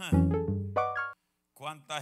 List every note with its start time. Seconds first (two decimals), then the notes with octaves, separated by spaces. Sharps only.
0.12 F2 E3 F#3 C#4
0.31 G#4 A4
0.48 G2
0.76 B4 D5 D#5 F#5 C#6 D6
0.96 C#6 F6 G#6